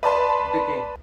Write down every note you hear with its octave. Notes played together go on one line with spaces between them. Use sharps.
B4 D5 A5 C6